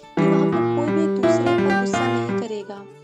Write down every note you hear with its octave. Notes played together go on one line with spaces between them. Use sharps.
E3 G3
A#2
G3
A#2 E4
F4
G3
G4
A#2 F4
G3